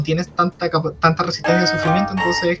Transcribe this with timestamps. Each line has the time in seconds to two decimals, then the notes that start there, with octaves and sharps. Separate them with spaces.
1.44 D#4 F#5 G#5
1.83 C#4 F4 G4
2.17 C#4 A4 A#5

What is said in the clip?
tienes tanta, tanta resistencia al sufrimiento, entonces